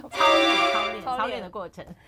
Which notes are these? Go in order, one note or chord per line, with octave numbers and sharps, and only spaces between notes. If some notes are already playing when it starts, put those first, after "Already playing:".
E4 F#4 G4 C#5 F5 D6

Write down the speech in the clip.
操练，操练，操练的过程。